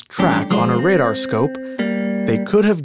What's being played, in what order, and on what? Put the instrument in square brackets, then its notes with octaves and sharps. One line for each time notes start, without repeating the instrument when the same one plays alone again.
[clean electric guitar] G2 E3 A3 C#4 D4 G4
F3 G#3 F4 C5
C4
G3 A#3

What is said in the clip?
track on a radar scope, they could have